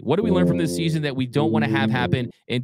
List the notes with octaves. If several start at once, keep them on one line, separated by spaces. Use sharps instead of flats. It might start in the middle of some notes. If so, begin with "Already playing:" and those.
F2
A2
A2
F2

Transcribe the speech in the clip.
What did we learn from this season that we don't want to have happen in